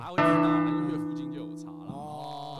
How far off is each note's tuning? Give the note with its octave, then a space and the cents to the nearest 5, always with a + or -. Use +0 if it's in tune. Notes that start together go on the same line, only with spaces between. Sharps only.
E3 +0 D4 +40 E5 +0